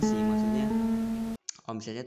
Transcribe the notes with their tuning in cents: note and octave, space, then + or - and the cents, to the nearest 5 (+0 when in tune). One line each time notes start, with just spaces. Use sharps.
A3 -40
A3 +45